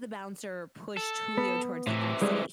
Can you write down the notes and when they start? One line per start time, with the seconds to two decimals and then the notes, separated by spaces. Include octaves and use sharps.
0.97 A4
1.38 B3
1.87 A2 C3 E3
2.21 G3 G#3